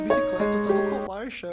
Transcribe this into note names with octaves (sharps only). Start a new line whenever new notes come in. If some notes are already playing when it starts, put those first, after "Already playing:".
Already playing: D#4
C#5
G#3
G4